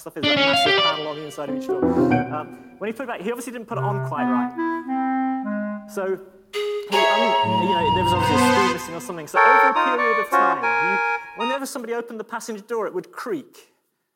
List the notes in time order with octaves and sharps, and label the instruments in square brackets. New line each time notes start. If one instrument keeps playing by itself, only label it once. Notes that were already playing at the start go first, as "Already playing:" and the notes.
[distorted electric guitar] D4
C#4
F5
G4
D5
[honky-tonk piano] C4
F#4
F2 F3 B3 D#4
C3 D#3 C4 C#4 F4 G4
D#2 B2 C#5 F#5 G6 D7
[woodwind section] C3
B3
E4
C4
G#3
[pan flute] G#4
[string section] G#4 C#5 E5 [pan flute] A#5
[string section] A2 F#3
B1 G2
[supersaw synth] B3 C5
[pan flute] A5
[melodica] A4 A#4 C#5 G5
D#4 F4 A#5 D#6
D5 C#6
C#4 F4 F#4 C5
A#4 G#5
A#5 D#6